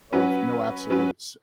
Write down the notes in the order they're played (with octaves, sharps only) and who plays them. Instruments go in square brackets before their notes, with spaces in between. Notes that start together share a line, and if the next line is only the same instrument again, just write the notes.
[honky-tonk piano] F#3 C#4 F#4 B4
F#3 C#4 F#4 B4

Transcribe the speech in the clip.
of no absolutes